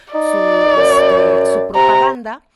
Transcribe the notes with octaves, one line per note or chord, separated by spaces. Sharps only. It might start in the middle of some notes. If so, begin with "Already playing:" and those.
D#4 D5
F#2
C3 A#5